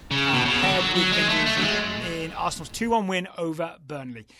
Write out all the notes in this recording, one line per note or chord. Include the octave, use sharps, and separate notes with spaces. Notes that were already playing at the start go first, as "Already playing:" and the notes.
C#3
B2
C#3
D3
F#3
F#3
G#3
A3
A3
F#3
G#3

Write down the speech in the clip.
Uh, paired with Guendouzi Mm-hmm. in Arsenal's 2 1 win over Burnley.